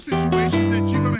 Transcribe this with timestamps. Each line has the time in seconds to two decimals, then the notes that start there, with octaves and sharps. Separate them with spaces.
0.12 E2 G4
0.32 F#4
0.52 G2 E4
0.94 D3